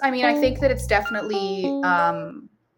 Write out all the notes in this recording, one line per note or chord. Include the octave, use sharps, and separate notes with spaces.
D4
G#1
B1
F6
G4
C#4
D5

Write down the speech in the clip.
I mean, I think that it's definitely um,